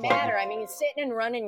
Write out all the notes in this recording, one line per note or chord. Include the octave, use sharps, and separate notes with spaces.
C5 F5 C6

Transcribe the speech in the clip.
like matter. you- I mean, sitting and running